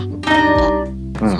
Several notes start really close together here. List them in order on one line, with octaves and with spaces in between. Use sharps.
G4 D#4 D#5 D4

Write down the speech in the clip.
なんかうん。